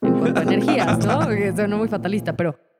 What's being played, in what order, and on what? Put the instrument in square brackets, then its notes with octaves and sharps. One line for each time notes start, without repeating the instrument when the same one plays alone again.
[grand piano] B2 G#3 C4 F4 A#4
B2 G#3 C4 F4 A#4
A#1 A2 E3